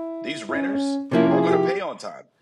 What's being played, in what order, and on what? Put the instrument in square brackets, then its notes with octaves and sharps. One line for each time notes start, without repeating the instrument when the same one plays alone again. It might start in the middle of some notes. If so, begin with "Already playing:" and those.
Already playing: [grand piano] E4
E4
C#4
C#4
[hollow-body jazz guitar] C3 F3 A#3 E4 [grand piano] C#4
[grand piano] A#4
G#4
G4